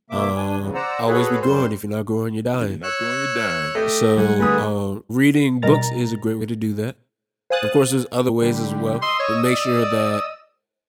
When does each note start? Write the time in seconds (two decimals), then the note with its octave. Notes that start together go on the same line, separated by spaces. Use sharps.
0.10 C3 A#3 E5 D6
0.37 D4 G#5
0.56 E2 C#3
0.74 C5 D5 F#5 A#5 E6
1.08 F#4 G#4 A4 B4 C#5 B5
1.42 F#2 G3 C5 C6
2.83 C#5 E6 F#6
3.75 A3 G4 D#5
4.17 G3 F#5 G#5
4.40 D3 A3 B3 G#4 B4 D#6
5.62 B2 G3 D#4 A#4 A#5 A6
7.50 C5 F5 G#5 D#6 F#6 A6
8.42 D3 G3
9.02 D#5 C6 D#6 E6
9.20 C#5
9.46 D5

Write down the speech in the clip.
Um, always be growing. If you're not growing, you're dying. If You're dying. not growing your dime. So, uh, reading books is a great way to do that. Of course, there's other ways as well, but make sure that,